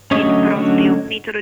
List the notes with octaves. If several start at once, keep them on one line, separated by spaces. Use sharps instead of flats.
D3 F#3 A3 C#4 C#5 D#5
D3 F#3 A3 C#4